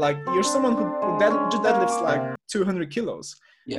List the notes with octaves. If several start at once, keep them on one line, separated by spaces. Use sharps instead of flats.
A4
C4
D4
D4
G#3
C#4
A#3
D6
C3